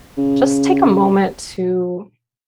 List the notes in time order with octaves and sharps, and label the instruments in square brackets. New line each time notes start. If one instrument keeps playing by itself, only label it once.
[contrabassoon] C#3